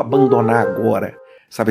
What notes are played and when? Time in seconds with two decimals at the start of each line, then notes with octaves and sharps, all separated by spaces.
0.10 G4
0.27 G#4
0.39 A4
0.50 A#4
0.61 C5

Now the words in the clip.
abandonar agora. Sabe,